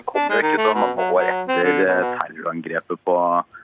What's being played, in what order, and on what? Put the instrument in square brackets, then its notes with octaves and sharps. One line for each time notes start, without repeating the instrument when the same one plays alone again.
[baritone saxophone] D4
G#3
D#3
A3
B2
F#3
F#3
C4
D3
B2
B2